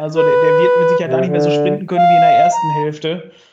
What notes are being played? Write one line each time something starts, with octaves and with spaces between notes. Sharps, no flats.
B4
C3
D3
F5
A#5